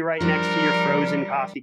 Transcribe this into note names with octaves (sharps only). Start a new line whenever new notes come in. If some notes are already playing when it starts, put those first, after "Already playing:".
F3 G3 D4 A#4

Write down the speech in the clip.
right next to your frozen coffee